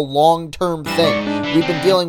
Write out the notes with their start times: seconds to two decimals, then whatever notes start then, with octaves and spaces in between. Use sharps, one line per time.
0.86 G2 E3 E7
1.04 G#2 D5 C#6
1.27 D4
1.43 E3
1.61 D3 C4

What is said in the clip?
long term thing. We've been dealing